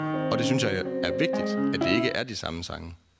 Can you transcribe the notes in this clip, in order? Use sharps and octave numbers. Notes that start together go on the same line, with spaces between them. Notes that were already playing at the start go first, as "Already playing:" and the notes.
Already playing: D#3
C4
C#3
F#3
C4
C4
G#3
C#3
E4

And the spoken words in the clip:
Og det synes jeg er vigtigt, at det ikke er de samme sange.